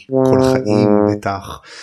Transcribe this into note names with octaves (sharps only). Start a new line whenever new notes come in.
C3
G#2